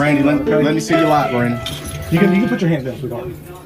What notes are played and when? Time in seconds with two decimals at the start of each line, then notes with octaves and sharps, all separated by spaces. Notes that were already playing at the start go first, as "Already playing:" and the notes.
0.07 D4
0.47 A3
0.93 E5
2.17 F3